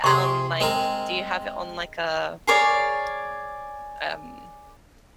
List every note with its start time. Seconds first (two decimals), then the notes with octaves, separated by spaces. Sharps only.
0.04 C3 G#4 C6 C#6
0.60 G#3 C4 A#4
2.47 G#4 A#4 C#5 D5